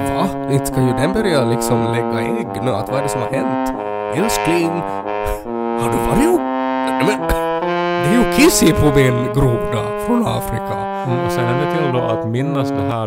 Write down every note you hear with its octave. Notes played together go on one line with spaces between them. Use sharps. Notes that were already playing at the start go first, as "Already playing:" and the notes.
Already playing: C#3
C#3
C3
A#2
G2
G#2
C3
G#2
G#2
G2
G#2
A#2
C3
E3
F3
G#3
G#3
G3
F3
E3
C#3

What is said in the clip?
va? Inte ska ju den börja liksom lägga ägg nu? Att vad är det som har hänt? Älskling, har du varit och... Nej men, det är ju Kissy på min groda från Afrika. Mm, och sen är det till då att minnas det här